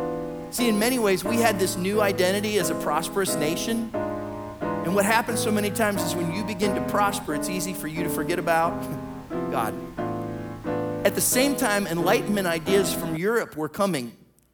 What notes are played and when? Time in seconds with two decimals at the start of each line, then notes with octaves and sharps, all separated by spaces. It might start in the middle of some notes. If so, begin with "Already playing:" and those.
Already playing: E3 B3 D4 F4
0.58 E3 A3 C4 F4
1.25 A2 G#3 D4 F4
1.93 A2 E3 B3
2.59 E3 G#3 C4 E4
3.26 C3 G#3 B3 E4
3.94 G#2 G#3 D4 F4
4.61 G#2 E3 G#3 D4 F4
5.27 A2 E3 B3
5.95 G#2 E3 B3 D4 F4
6.62 E2 C3 G#3 B3
7.29 D3 G#3 D4
7.96 F2 D3 A3 D4
8.64 E2 C3 G#3
9.30 C3 F3 B3 E4
9.97 A2 E3 B3 D4 F4
10.64 A2 E3 B3 D4 F4
11.32 E3 G#3 B3
11.99 D3 F3 B3
12.66 F2 E3 G#3 B3 E4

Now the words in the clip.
See, in many ways, we had this new identity as a prosperous nation. And what happens so many times is when you begin to prosper, it's easy for you to forget about God. At the same time, Enlightenment ideas from Europe were coming.